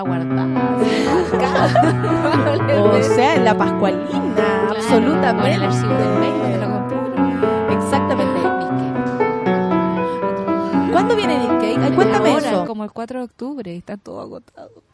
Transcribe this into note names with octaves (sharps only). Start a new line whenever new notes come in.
C3
C3
B3
A3
E2
F#3
B2
B2
E4
A2
A2
A3
A4
F#3
E4
D4
F#2
A3
A3
F#2
F#3
B2
B2
C4
E4
B2
B3
C4
F#2
A3
G2
G2
C4
F#4
C3
B3
A4
F#3
E4
B4
G3
E4
F#2
F#2
B3
E4
C3
A3
D4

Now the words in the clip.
guardada, marcada. O sea, en la Pascualina, Claro, absolutamente. O en el archivo del mail donde lo compraron. Exactamente. Ay, Nick Cave, me acabo de acordar, Dios mío. Atroz. ¿Cuándo viene Nick Cake? Ay, cuéntame Ahora, eso. como el 4 de octubre, está todo agotado.